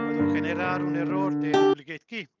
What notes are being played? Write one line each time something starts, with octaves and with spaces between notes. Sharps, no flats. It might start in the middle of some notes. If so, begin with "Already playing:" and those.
Already playing: D3 A#3
G2
D3
D3
D3 G4